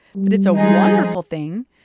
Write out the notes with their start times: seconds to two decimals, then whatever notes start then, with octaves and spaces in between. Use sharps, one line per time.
0.15 G3
0.56 F3 G3 G#3 D#4 G#4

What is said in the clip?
that it's a wonderful thing,